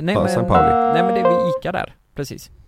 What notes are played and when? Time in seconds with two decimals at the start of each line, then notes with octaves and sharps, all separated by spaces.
0.18 F3
0.54 A#3 F#5 E6
1.25 C5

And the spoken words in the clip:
Nej Ja, men, Pauli. nej men det är vid Ica där, precis